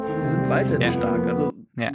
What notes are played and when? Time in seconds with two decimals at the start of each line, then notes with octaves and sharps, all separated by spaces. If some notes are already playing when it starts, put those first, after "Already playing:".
Already playing: A3 C4
0.08 D#3
0.23 C3
0.37 G3
0.53 C3
0.68 F2
0.83 B3 F4
0.99 A#3
1.13 F3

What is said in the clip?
Sie sind weiterhin ja. stark. Also ja.